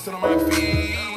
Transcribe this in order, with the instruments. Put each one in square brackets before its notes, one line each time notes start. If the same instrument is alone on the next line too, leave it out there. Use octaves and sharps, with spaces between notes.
[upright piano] D#4 E4 B4 D#5